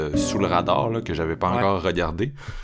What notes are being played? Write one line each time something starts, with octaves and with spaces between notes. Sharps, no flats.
A#2 G3 B3 D4 C#5 D#5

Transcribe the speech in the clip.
sous le radar, là, que j'avais pas Ouais. encore regardé.